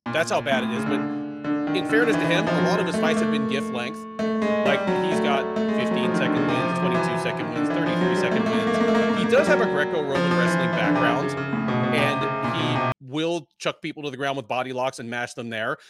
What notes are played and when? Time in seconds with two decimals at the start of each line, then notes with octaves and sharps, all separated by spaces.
0.06 A#2
0.52 A2
0.75 C#3
0.86 D3
1.44 D3
1.67 D#3
1.89 D3
2.02 D#3
2.13 E3
2.24 E3
2.35 E3
2.47 F3
2.58 F#3
2.94 A3
3.04 A#3
3.16 A3
4.19 A3
4.42 G#3
4.66 G3
4.87 F#3
5.11 A3
5.34 A3
5.56 A3
5.68 G#3
5.80 A3
5.91 F#3
6.03 F3
6.14 D#3
6.25 D3
6.36 C#3
6.48 C3
6.59 F3
6.72 F3
6.82 F#3
6.95 E3
7.40 D#3
7.56 D3
7.70 E3
7.86 F3
8.01 F#3
8.16 G3
8.31 A3
8.39 A#3
8.46 A3
8.53 A#3
8.60 A3
8.67 A#3
8.74 A3
8.80 A#3
8.88 A3
8.95 A#3
9.02 A3
9.09 A#3
9.16 A3
9.24 A#3
9.37 G3
9.47 F#3
10.15 F3
10.31 F3
10.46 E3
10.73 E3
10.84 D3
10.95 C3
11.07 C#3
11.22 C#3
11.37 C#3
11.53 A2
11.68 B2
11.83 B2
11.98 C3
12.21 C#3
12.44 A#2
12.60 B2
12.75 C3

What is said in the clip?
That's how bad it is. But in fairness to him, a lot of his fights have been GIF length. Like he's got 15 second wins, 22 second wins, 33 second wins. He does have a Greco Roman wrestling background and he will chuck people to the ground with body locks and mash them there.